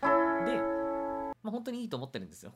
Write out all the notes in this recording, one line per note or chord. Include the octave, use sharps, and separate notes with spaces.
C#4 E4 A4